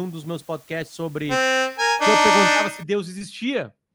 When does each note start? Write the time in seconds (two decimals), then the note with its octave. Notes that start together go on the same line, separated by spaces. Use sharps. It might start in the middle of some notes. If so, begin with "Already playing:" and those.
1.31 C4
1.79 A#4 G#5
2.01 D4 D#4